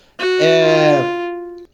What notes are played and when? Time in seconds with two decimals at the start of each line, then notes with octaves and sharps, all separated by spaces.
0.19 F#4
0.62 F4